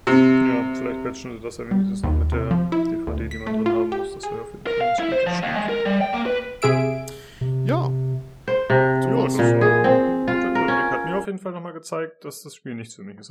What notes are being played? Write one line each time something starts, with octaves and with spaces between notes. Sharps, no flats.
C3
G3
D#2
C3
F3
E4
D2
B6
A3
F4
G4
G#4
A#4
F5
E4
C5
F3
D#2
G#3
A#4
G3
G5
A#3
B4
C3 G#4 E5 D7
C3
C5
C3
A#2
G#4
C4
F4
A#4
C#4